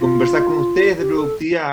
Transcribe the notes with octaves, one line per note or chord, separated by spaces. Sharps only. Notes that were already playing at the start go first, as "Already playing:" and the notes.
Already playing: F4
G4
A4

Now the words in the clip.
conversar con ustedes de productividad,